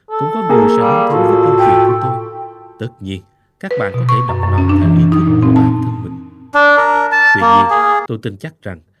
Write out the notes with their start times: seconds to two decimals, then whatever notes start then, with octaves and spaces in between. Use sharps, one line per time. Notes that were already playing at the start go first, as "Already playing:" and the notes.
0.11 A4
0.49 A#3 G#4 A#4
0.80 G3 F5
1.11 A2 F4 F#4 A4
1.59 G5
3.71 B4
3.94 B2
4.09 C#6
4.29 F#2
4.43 F#2
4.58 C#4
4.69 D4
4.82 E3
5.12 D#4
5.27 A#2
5.43 C4
5.56 A5
6.54 D4
6.78 A#4
7.12 A5
7.41 A#3
7.70 G#4